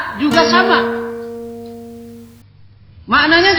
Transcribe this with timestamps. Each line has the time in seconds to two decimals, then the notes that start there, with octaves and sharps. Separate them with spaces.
0.31 A#3 A#4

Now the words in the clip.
juga sama. Maknanya